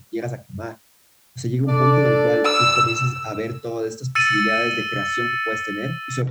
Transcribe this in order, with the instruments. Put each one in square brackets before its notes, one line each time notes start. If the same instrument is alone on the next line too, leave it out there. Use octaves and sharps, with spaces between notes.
[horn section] D4 A4 D5
[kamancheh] E6
[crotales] E6 A6 C#7 D#7 F#7